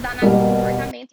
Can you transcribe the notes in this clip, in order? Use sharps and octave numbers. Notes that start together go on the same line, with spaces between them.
B2 G3 A#3